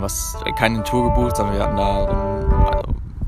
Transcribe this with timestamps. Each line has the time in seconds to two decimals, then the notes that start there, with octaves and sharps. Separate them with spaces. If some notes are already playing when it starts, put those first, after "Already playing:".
Already playing: E4 B5
0.34 A3
0.77 D4
1.21 A3
1.63 D4
2.07 G3
2.50 B3 D4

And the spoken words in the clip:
was, keine Tour gebucht, sondern wir hatten da so einen, also